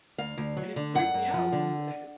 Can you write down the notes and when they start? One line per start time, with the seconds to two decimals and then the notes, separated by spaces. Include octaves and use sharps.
0.18 D2 F5
0.38 D2
0.57 F#3
0.76 D3
0.95 F#2 F#5
1.14 F#2
1.34 F3
1.52 D3